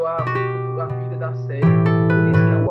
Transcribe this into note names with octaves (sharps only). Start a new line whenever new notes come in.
B2 G4
F#4
G4
B2
A2 E3 G4
A4
B4
A2 E3 B4